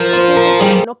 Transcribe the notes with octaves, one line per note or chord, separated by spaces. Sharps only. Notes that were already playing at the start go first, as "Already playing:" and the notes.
Already playing: F3 A#4
C5
A#4
G3 G#4